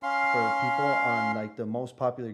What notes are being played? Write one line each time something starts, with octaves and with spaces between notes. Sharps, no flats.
C#4 F5 C6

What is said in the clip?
for people on like the most popular